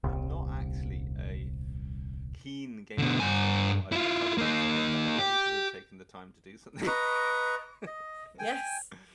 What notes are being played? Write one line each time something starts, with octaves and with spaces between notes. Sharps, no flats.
D#1 C2
B2 D3
G2 G#5
E4 F4
A#3 D#4
G4
B4 D#5 A#5 C#6
D#5
G5 G#5